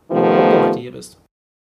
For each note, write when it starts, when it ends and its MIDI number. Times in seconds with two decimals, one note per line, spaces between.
0.11 0.75 41
0.11 0.75 51
0.11 0.75 53
0.11 0.75 57
0.11 0.75 59
0.11 0.75 67